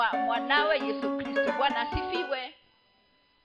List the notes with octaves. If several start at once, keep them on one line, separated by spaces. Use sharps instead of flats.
C#4 D5 F#5
C#4
G#4
C#4
C#4
C#4
C#5
D4 B4 D5
D4
F#4
B4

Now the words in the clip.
mwanawe yesu kristo. Bwana asifiwe.